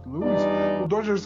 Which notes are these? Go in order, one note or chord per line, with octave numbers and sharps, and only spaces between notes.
E2 G3 D4 D#4 D5